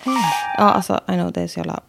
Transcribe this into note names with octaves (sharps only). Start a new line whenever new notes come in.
D6
A#5
G#5
G5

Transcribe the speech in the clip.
Ja, alltså, I know, det är så jävla...